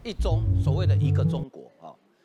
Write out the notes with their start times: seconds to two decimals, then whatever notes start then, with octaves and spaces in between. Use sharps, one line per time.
0.18 A1
0.30 A2
0.46 F#2
0.66 D3
0.86 G2
1.01 D3
1.24 E3